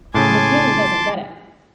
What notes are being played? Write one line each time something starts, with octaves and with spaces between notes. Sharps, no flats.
A2 C#3 G#5 A5 C6 D6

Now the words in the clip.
the king doesn't get it.